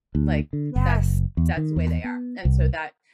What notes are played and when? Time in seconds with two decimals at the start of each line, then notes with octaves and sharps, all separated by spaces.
0.15 D2
0.53 D3
0.76 F#1
1.37 E2
1.57 D#3
1.76 E2
2.04 B3
2.45 C2